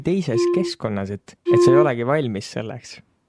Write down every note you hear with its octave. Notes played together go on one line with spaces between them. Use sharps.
F4
F4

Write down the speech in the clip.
teises keskkonnas, et, et sa ei olegi valmis selleks.